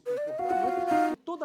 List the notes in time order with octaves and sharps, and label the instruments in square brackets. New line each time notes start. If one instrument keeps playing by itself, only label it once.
[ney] B4
D5
D#5
[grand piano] F#4 [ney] F5
[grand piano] F4 [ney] F#5
[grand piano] F#4 [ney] F5
[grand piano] F4
[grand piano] D#4 [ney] F5